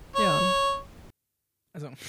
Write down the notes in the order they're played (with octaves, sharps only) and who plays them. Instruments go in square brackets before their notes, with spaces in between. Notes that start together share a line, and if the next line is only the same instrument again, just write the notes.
[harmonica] C#5